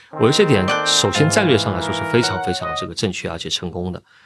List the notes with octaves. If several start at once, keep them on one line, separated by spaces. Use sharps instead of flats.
D#3 C4
A#3 A4 D5 F#6 G6
G#2 E3 A#3 F4
A#4
C#5 F#5
D#5